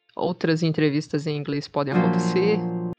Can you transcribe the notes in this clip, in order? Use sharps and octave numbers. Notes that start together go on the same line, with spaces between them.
A#2 F3 F#3 D4 F4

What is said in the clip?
outras entrevistas em inglês podem acontecer.